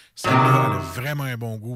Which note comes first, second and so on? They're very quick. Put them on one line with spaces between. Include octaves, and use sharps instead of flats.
F#3 C3 D#3